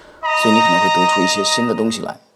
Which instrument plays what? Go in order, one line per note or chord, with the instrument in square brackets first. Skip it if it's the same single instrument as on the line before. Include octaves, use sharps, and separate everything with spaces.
[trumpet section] D#5 A#5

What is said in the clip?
所以你可能会读出一些新的东西来。